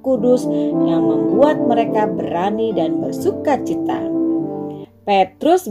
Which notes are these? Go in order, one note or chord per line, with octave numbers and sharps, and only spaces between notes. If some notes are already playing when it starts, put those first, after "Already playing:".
E3 G3 D4
E3 A3 D4
E3 C4 E4
C3 E3 A3 E4
D3 G3 C4 E4
C3 A3 D4
C3 E3 A3 C4 E4
A2 A3 D4
A2 A3 E4
E3 C4 E4
C3 E3 A3 C4
C3 A3 D4
D3 C4 E4
D3 G3 E4
D3 C4 E4
D3 G3 D4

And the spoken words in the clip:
kudus yang membuat mereka berani dan bersuka cita. Petrus